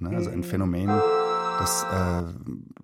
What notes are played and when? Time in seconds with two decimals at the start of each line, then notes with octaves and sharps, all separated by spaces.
0.12 F3
0.88 A#3 G4 A4 C5 F#5 E6